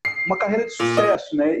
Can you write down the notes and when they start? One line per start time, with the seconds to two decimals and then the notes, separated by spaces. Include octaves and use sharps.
0.05 C7
0.80 A#2
0.97 D#5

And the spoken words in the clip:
uma carreira de sucesso, né?